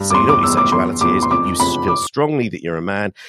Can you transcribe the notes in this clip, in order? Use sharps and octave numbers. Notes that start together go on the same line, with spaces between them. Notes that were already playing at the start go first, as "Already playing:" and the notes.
Already playing: G2
D6
E2 C6
D6
E2 E6
D6
E2 C6
E2 D6
C6
F2 D6
F2 B5
D6